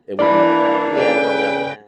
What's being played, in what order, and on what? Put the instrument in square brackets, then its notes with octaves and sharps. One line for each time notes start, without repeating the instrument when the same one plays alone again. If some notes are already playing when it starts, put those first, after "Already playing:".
[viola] E3 [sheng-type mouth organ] A#3 D4 [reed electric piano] D5 B5
[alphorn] C#3 [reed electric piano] A4 D5 [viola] B4 G5